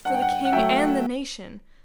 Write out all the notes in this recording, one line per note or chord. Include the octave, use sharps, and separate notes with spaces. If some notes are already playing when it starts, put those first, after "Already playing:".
G2 F#5
G5
F#5
F#5
F#3 A3 E5 G5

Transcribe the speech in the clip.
for the king and the nation.